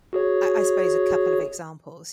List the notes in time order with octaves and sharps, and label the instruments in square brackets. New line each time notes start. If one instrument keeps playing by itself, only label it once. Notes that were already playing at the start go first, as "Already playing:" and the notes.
[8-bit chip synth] F#4 G#4 C#5